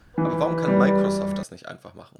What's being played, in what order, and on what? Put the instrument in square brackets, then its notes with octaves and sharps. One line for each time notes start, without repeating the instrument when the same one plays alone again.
[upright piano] E3 [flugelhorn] B4
[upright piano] G3